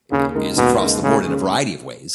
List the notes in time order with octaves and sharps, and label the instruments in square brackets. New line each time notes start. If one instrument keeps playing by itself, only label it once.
[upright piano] D#2 [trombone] C#3
[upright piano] C#3 G#3 D#4 A#4
[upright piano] D#2 [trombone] B2
[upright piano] C#3 G#3 D#4 A#4
[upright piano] D#2 [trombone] C#3
[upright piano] C#3 G#3 C#4 G#4